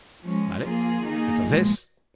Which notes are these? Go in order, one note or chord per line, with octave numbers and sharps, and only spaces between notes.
F3 G#3 C#4
F3 A#3 F4 G#4
D#3 A#3 D#4 G#4
A#2 F3 G#3